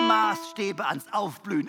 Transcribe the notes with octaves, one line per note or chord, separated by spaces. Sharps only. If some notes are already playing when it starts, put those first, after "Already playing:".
Already playing: E4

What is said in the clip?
Maßstäbe ans Aufblühen,